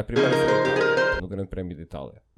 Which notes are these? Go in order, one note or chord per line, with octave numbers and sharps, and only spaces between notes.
C#3 F3 A#3 D#4 G#4
A#4
C5
G4
G#4
A#4
C5